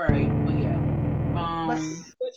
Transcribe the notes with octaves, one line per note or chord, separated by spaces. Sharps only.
E1 A2 D3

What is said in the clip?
right, but yeah. Um, But